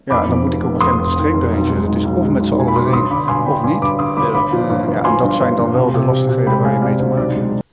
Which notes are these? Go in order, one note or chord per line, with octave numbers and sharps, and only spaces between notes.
F1 B5 D6
F2
F1
F1
F1 C6 D#6
F1
D#3
F1
B1
G#3
B1
B1
G#3
B1
B1 G#5
B5
B2 C6
D6
G1 C6 D#6
D3 B5 D6
G2 G#5 C6
D3 G5 B5
G2 G#5 C6
G2 B5 D6
D3 C6 D#6
G1 B5 D6
G1 B5 D6
F3
G1
G1
F3 G#5 C6
G2
G1
G1
C3
C3
C3
C3
G#3 G5 B5
G#3 F5 G#5
C3 D5 F5
D2 C5
B1 D5
G#3